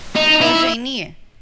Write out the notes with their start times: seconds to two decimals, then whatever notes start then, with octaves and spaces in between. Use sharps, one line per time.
0.15 D#4
0.41 E4